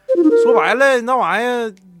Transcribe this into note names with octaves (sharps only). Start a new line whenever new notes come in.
C5
F4
D#4
A#4